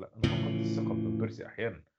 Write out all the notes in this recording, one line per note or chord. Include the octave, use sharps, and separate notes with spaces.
A2 C#3 E3 F3